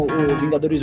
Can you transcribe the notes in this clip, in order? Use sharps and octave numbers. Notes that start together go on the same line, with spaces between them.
C#3 F3
D#3 F#3
D#3 F#3
C#3